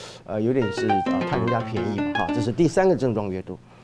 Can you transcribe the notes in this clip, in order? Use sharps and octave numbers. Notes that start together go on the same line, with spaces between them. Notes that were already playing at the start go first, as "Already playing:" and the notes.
A#4
F#4
G5
C4
F3
F#2
C5
A2
A#2
D4
G#5
D4